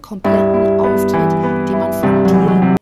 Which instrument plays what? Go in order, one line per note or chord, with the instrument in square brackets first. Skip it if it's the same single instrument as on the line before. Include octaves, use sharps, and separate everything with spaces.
[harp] G2 [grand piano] E4
[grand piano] E4
B3
E3
B3
E4
[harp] G2 [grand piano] C3
[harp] F#3
[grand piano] E3
[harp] F#3
[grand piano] C3